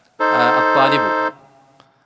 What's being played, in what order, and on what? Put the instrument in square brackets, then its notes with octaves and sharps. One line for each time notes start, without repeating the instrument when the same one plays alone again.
[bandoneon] D#4 A4 C5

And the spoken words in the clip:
آه، الطالب.